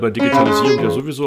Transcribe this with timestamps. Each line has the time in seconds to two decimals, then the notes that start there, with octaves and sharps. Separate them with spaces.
0.19 C#4
0.32 C3
0.46 G#3
0.64 G#4
0.78 E2